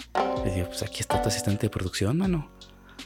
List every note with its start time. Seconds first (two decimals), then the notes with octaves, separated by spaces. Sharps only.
0.15 F#3 G3 C4
1.10 B3 D4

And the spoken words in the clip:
Le digo, pues aquí está tu asistente de producción, mano